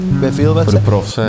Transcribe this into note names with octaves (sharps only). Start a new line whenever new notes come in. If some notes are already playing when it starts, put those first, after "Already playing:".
Already playing: F#3
C#3
G#2
G#2